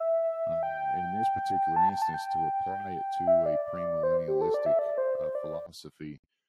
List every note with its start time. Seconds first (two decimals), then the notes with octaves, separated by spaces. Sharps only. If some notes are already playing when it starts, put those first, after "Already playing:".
Already playing: E5
0.63 G5
1.76 A5
1.89 G5
2.02 A5
2.14 G5
2.53 G5
3.27 E5
3.46 D5
3.66 D5
4.03 C5
4.28 G4
4.41 A4
4.54 D5
4.66 E5
4.79 D5
4.98 C5
5.17 C5
5.35 D5